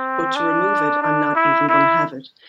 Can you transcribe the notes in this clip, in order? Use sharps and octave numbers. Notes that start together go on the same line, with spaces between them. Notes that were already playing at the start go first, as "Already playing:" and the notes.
Already playing: C4
D4
D4
E4
E4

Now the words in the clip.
but to remove it, I'm not even going to have it.